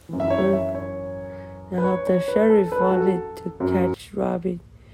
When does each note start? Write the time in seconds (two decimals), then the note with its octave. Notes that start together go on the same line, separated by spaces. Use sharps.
0.09 F#2 E3
0.20 E5
0.30 C#5
0.53 E5
0.75 C#5
1.78 B4
1.84 C#5
2.07 C#5
2.28 B4
2.50 A4
2.72 B4
2.81 A4
2.91 F#4
3.00 A4
3.60 F#2 F#3